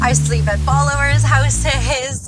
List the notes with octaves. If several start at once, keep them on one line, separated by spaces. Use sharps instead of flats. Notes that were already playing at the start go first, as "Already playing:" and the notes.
Already playing: D2 A3 C4
D3
D2
D2
D3
A1
A2
A1
A1
A1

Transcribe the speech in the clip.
I sleep at followers' houses.